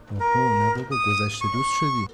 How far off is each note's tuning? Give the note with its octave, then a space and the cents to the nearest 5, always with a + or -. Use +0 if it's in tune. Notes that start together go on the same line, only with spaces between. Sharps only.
A#4 +20
D#6 -5
C#6 -20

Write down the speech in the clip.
اوهو نه بابا گذشته دوست شدی.